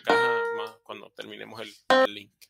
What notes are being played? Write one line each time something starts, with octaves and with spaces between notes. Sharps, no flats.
A#4
C4